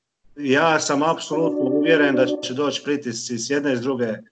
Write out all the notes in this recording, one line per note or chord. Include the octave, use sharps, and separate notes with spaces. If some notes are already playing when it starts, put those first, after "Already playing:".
D4 F#4 D5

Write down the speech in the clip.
Ja sam apsolutno uvjeren da će doći pritisci s jedne i s druge